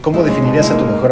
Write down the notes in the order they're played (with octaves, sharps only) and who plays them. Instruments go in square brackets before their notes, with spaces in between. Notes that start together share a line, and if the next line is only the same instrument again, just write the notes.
[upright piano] G#3 [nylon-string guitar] E4
[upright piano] G#3 [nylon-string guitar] C#4
[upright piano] B2 [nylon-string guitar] D#4
[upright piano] G#3 [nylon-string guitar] E4
[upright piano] A#3 [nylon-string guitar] D#4
[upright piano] A#3